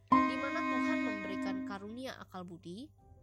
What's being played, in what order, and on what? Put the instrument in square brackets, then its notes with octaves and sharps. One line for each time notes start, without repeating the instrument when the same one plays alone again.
[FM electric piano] C4 [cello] D#4 [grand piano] C6